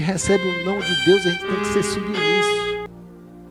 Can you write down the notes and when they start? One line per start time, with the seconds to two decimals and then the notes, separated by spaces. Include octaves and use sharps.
0.21 C5
0.80 G5
1.42 G#3 G4
2.14 G#4